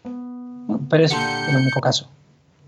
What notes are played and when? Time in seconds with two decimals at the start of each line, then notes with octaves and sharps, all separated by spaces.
0.05 B3
1.10 A#2 D3 G4 F#5 C6 G6 C#7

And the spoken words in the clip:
Bueno, pero es el único caso.